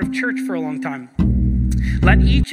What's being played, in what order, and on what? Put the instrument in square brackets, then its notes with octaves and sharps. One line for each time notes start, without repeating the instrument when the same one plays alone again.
[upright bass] C4
D#1 B1
B1 C#3